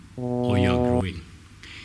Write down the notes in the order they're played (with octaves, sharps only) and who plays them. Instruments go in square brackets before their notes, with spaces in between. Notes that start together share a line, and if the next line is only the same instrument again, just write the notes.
[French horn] B2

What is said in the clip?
or you are growing?